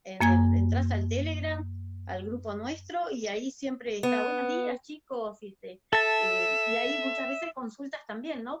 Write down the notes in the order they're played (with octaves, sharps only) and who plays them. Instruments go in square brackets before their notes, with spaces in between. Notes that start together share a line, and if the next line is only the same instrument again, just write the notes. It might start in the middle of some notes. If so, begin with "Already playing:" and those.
[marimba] F#2 A#3 G#5 G#6
[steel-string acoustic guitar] B3
[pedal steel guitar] A4 A5 [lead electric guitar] E5